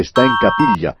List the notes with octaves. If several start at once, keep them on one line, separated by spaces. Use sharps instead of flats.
A#5 C#6 E6 G6 G7
A#5